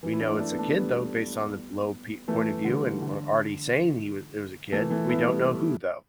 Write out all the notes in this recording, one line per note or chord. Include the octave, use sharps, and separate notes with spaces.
E3
E4
A3 D4
A3 D4
B3
A3 D4
D4
G3 B3
E3 A3
D3 G3
E3
D3
E3 A3
E3 A3
B3 E4
G3 B3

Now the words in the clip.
We know it's a kid, though, based on the low pe point of view, and Artie saying he was it was a kid. We don't know who, though.